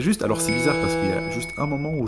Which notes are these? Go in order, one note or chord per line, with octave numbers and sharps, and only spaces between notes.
E3
C#7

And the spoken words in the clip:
juste, alors c'est bizarre parce qu'il y a juste un moment où